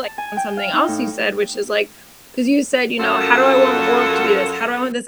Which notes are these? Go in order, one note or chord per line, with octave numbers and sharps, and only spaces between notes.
A5
G#5
G5
F5
D#4
A2
F#2 F4 A4 A#4 F#5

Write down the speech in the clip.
Like on something else you said which is like because you said you know how do i want work to be this? How do i want this?